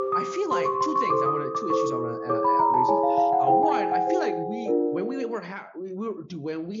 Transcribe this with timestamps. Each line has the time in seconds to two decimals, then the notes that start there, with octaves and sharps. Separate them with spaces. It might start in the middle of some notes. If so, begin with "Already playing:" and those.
Already playing: G4 C5 D6
0.12 D#6
0.51 G4 C5 C6
0.65 C#6
0.81 C6
0.96 C#6
1.10 E4 A4 C5 D6
1.26 D#6
1.55 D6
1.70 E4 A4 C5 C#6
2.29 E4 G#4 C#5 D6
2.44 B5
2.59 A#5
2.74 A5
2.88 E4 G#4 C#5 G#5
3.03 F5
3.17 F5
3.33 F#5
3.47 E4 G#4 C5 G5
3.63 G#5
3.92 F#5
4.07 E4 G#4 C5
4.66 D4 F4 A#4 D5